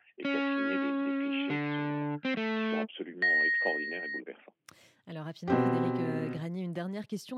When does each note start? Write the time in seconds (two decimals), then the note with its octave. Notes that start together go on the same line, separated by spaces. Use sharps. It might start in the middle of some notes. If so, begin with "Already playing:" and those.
0.25 C#4
1.50 D3
2.25 C4
2.37 A3
3.22 A#6
5.48 B2 C4 G4